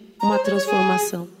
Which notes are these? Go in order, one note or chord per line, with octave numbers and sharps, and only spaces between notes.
A#5
C5
C#5
C#5
G#4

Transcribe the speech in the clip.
uma transformação.